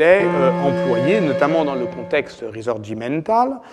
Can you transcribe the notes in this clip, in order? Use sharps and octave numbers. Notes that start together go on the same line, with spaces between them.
F3 C#5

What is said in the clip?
est employé, notamment dans le contexte risorgimental,